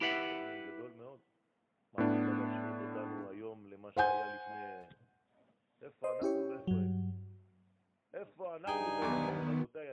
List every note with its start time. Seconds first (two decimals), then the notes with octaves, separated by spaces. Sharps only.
0.01 E4 G4 B4 E5 F#5
1.98 A2 B3 D4
3.96 C5 F#5 G#5 G6
6.04 C5 D#5
6.22 C#4 E4 G4 C#5
6.67 G2 F#3
8.67 G2 D#4 G#4 G5 G#5
9.02 B1 E2 D#3 B3 D6